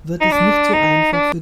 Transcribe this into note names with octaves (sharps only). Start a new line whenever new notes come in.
D#4
D4
D#4
D4